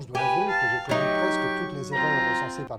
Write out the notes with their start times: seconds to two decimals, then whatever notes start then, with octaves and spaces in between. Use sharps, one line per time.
0.15 G4 B4 G#5
0.49 F5 A5
0.89 F#3 D#4 G4 C#6
1.93 C4 F4 A#5